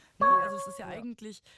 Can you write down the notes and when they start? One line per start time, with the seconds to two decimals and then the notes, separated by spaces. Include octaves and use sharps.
0.21 C#5